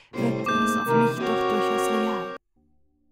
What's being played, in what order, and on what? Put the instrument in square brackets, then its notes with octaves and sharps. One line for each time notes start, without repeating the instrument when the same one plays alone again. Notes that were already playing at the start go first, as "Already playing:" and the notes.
[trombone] A2 [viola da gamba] C3 G3 C5
[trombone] G#2 [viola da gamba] A3 A#3 [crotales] D6 G6
[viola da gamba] C3 D#3 E3 [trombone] A#4
[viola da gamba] C4 A#4 C#5 [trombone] F#4